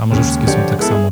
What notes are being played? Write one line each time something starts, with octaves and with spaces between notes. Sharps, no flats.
D#2 C#3 G#3 C#4
D3 F3 G4 C#5 D5
G#3 B3 E4 A4 E6
G#4 E5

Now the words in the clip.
a może wszystkie są tak samo